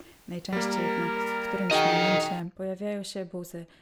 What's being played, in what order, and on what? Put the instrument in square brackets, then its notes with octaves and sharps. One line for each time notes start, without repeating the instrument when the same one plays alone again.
[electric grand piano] G3 A#3 [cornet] A#4
[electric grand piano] D#4 F#4 G#4 [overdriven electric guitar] D#5 G5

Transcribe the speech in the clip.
najczęściej w, którymś momencie pojawiają się buzy.